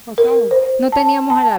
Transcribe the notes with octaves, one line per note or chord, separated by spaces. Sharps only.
A#4
C5
A5
A5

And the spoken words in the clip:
pasado. No teníamos a la